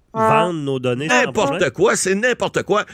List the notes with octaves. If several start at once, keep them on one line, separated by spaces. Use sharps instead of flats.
A3
B3
C#4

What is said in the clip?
vendre nos données? N'importe quoi, c'est n'importe quoi.